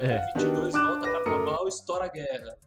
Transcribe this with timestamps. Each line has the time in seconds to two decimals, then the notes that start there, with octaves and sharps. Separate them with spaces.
0.11 F5 F#5
0.35 D#3 B3 D4 F#4 G4
0.73 D4 D6 F#6 E7
1.04 B4 A#6
1.26 F#2 A3 A#4 A#5 D#6 C#7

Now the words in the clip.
É. 2022 volta carnaval, estoura a guerra.